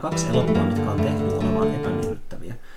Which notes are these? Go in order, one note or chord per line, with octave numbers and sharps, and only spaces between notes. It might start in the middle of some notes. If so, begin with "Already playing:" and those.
E3 G3
E3 A3
G3
A3
G2 A#3
D3
G2 A3
D3
D3 A3
D3
G2 A#3